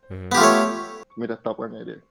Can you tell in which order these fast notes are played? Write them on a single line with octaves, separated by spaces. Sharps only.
B3 G4 F4 A3 C#5